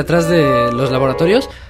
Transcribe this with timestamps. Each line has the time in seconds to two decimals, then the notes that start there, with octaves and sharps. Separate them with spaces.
0.12 C#4 D4 D5
0.75 G#2 G#4 A#4 B4 C#5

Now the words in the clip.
atrás de los laboratorios